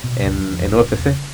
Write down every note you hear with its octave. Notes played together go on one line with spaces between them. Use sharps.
B2
C#2
F#2
F2
B1
B1
E1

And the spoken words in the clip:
en, en UFC.